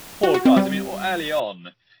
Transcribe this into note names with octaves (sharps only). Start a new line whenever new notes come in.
F#4
F#4
C4
G3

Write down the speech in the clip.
Poor guys. I mean, early on,